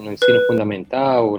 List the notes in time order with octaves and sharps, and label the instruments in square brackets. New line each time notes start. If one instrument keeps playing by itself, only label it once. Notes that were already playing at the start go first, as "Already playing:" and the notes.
[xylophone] B4